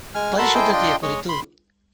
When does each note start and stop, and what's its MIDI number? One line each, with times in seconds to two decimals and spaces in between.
0.15 0.35 56
0.15 0.35 80
0.15 0.35 89
0.38 0.55 66
0.38 0.55 69
0.38 0.55 70
0.38 0.55 81
0.38 0.55 83
0.38 0.55 84
0.55 0.71 64
0.55 0.71 68
0.55 0.71 69
0.55 0.71 72
0.55 0.71 75
0.55 0.71 79
0.73 0.96 62
0.73 0.96 65
0.73 0.96 75
0.73 0.96 79
0.73 0.96 84
1.03 1.20 56
1.03 1.20 73
1.03 1.20 75
1.29 1.40 83
1.29 1.40 84